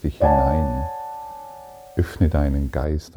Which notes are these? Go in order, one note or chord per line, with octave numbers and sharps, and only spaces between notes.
C#5 D5 F#5 G#5 A5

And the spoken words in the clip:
dich hinein Öffne deinen Geist